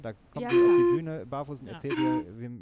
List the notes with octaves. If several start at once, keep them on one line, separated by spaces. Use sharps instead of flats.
F4
F4
D#4